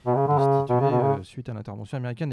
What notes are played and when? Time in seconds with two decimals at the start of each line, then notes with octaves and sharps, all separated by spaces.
0.06 B2
0.16 C#3
0.28 D3
0.38 C#3
0.69 B2
0.81 C#3
0.91 B2
1.01 C#3